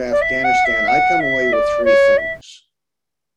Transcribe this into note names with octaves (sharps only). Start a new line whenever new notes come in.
D5
E5
F#5
E5
F#5
E5
D5
C#5
E5